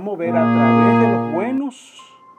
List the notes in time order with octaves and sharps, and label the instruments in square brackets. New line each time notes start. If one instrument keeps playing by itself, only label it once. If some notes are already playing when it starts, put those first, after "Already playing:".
[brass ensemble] A#2 A#3 G#4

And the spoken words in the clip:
mover a través de los buenos